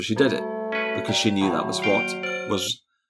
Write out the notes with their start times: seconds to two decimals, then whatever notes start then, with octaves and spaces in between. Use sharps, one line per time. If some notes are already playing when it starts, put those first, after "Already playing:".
0.16 G3 A3 F#4
0.72 C#4 B4
1.08 D5 G5 A#5
1.41 A2 D#3 F#3 F4
1.82 A#3 F5 G5 F6 F7
2.23 C5 D5 F6